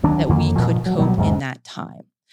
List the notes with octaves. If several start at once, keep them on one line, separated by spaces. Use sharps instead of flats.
D2 D#3 F#3 D4
F2 D3 D#3 A#3
G2 A#2 D#3 F3
F#3
B2 F#3 G3
E2 G#2 C3